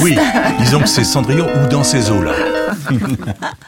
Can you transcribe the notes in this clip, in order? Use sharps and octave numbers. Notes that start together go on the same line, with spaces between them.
E5
F#5
G5
C4 A5
A4
C4
D#4
C4
D#4
A4 B4
B3 D#5
B3
D#4 D#5
D#4
C5
D#4
A4 B4
D#4 C5
D#5